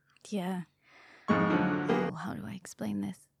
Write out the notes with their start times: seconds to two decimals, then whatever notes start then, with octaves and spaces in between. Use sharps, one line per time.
1.28 F2 G#2 G#3 C#6
1.50 D3 F3 F#3
1.89 A#3 B3 G4 G#4